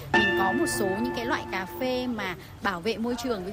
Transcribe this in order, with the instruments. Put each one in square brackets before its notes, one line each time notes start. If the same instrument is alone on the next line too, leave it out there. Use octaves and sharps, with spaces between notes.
[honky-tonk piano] A#2 F7 [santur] A5